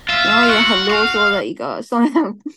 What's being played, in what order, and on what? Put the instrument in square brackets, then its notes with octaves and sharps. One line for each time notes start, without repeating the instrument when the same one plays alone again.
[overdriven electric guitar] F4 [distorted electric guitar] E5
[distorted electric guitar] E5
F5
[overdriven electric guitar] F#4 [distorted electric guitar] F#5
[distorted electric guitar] F5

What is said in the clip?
然后也很啰嗦的一个送养